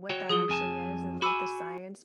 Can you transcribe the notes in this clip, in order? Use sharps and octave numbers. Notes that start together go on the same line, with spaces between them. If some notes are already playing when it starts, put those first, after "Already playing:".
F#4 C#5 G5
F3 F#3 G#4 D#6 G7
F2 G#5 A5
F#4 G#5 B5 D6 E6